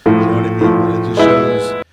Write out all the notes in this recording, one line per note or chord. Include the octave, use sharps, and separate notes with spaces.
A2 F3 A3
A2 F3 A3
G#3 B3 E4